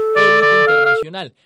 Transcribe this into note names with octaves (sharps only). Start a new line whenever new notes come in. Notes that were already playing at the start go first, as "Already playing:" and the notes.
Already playing: A4
D5
D5
F5
F5